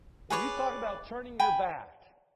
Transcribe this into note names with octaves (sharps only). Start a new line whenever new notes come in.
G#4 B4 C#5 D5
G5 G#5 B5